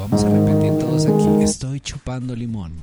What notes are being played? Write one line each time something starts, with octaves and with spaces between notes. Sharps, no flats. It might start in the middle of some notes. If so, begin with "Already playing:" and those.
G#2
D#3
D#3
D#3
D#3
G#3
D#3